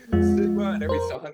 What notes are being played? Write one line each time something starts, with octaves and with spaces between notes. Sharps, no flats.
F2 G#3 F4
A#4 C5